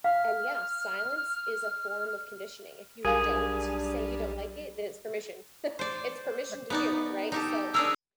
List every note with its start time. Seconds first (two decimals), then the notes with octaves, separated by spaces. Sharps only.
0.04 F5 F6
3.05 B1 G3 D4 G4 G#4 A#4 F5 G#5
5.79 C5 D5
6.70 B3 D#4 D5
7.32 D#4 G4 A4
7.74 D4 G#4 A#4 E6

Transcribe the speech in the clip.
And yeah, silence is a form of conditioning. If you don't say you don't like it, then it's permission. it's permission to do it, right? So,